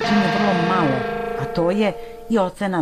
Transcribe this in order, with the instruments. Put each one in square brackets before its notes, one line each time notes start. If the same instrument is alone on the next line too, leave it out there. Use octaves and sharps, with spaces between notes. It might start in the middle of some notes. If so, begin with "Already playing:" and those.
[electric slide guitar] A4 A#4 F5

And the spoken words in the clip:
čini vrlo malo, a to je i ocena